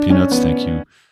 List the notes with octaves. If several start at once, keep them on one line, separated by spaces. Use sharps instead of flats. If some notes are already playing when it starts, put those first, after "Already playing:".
Already playing: D4
C#4
B3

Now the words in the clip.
peanuts, thank you,